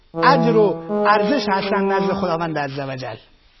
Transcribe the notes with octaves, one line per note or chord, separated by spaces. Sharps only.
E3
G#3
G3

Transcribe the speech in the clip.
اجر و ارزش هستند نزد خداوند عزوجل